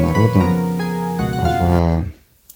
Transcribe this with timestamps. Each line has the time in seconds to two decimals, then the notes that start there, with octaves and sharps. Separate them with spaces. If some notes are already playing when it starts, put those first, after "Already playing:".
Already playing: F2 D#3 A#3 B4 C#5 B5 C#6
0.15 B4 B5
0.40 F2 C#3 F3 B3 A#4 A#5
0.79 G#4 G#5
1.19 C#2 B2 G#3 F#4 F#5
1.33 F#5
1.45 F4 F5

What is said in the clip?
народом в